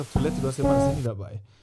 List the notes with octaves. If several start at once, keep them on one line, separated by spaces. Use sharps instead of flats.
D1 F#3 B3
F1 C3 C#4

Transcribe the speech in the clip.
auf Toilette, du hast ja immer das Handy dabei.